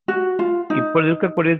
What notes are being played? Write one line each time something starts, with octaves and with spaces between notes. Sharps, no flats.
F#4
F4
D#4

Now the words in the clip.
இப்பொழுது இருக்கக்கூடிய